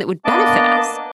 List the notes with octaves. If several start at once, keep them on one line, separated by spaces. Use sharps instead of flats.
A#3 B3 D4 D#5 A5 D6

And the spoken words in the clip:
that would benefit us?